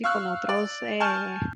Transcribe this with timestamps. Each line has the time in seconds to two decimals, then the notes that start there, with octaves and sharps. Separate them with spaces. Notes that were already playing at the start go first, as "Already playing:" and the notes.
0.04 F5 C#6 E6 F#6
0.49 D5
1.00 G#5 A5 C#6 F6 G6 E7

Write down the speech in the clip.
y con, otros, eh,